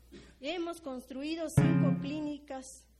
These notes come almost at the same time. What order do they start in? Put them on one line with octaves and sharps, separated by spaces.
C#3 F3 C4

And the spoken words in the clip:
Hemos construido cinco clínicas